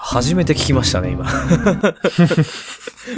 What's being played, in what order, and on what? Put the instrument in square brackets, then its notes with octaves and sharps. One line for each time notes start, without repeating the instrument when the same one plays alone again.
[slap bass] C2 A#2 C4
E2 C3
E2 C3 D4
C2 C3
C2 C3 C4
A#3
G3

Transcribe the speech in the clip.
初めて聞きましたね、今。